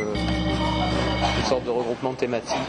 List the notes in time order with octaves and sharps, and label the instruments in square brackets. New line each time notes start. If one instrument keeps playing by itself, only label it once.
[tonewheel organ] C2 A#2 F#3 D#4 D5 G5